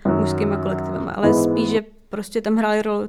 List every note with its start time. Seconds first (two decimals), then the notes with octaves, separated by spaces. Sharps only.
0.05 F#2 D#3 F#3
1.23 G#2 E3 G#3 B3 E4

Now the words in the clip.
mužskýma kolektivama, ale spíš, že prostě tam hrály